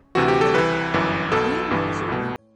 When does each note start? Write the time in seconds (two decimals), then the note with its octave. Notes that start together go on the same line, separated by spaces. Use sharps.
0.15 D2 C3 E3 F#4
0.28 G4
0.41 A4
0.54 C2 C3 E3 B4
0.94 G1 F#2 E3
1.31 B1 B2 A4
1.70 G1 G2 E3
2.09 C2 B2